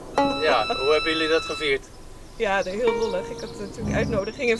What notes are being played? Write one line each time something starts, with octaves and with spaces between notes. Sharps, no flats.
C#4 E6
A#4
G#1 C#2